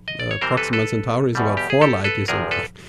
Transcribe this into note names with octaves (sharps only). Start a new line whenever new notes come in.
D#5
D5
C#5
C3 E3 G3 C4 A#4 C5
A4 B4
A4 B4
E2 B2 G3
G4
G#4
G4 A4
A4 B4
E2 C3 F3 G#4 A#4
A4 B4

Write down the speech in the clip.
uh, Proxima Centauri, is about four light years away,